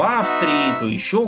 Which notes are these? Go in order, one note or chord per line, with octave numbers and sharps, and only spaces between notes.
B3 D#4 F#4 E5